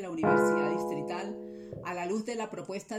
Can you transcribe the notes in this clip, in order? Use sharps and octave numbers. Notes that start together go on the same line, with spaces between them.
G#3 F4 B4